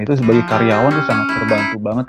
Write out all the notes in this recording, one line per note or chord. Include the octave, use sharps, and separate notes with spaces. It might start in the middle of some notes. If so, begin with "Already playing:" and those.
E3
F3
G3 G#3
C4
C#4
C#4
E4
D#4
E4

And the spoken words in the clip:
itu sebagai karyawan itu sangat terbantu banget